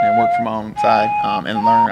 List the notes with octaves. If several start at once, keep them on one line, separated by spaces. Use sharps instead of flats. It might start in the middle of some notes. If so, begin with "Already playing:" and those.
Already playing: F5
G#5
G#5
A#5